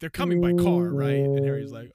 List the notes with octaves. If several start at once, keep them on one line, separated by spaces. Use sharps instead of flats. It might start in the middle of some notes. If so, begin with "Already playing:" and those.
F3
C#3